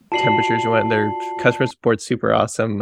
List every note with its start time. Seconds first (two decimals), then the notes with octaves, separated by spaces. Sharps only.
0.12 F4 F#4 D5 A5 C7 F#7